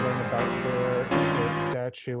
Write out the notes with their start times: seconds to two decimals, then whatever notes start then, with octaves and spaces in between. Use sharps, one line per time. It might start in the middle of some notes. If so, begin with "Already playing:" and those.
Already playing: G#1 G#2 G3 G#4 C5
0.38 A#1 A#2 G3
1.11 G#1 G2 D#3 C#4 F4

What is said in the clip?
learn about where the statue